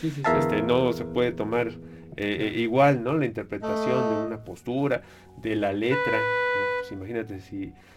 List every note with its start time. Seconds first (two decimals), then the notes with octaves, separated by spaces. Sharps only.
0.24 E2 A#4 E5 F5 A5
3.62 A3 D#5
5.91 B4